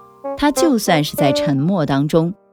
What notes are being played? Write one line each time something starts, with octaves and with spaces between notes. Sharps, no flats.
C#4
C4
C4
D4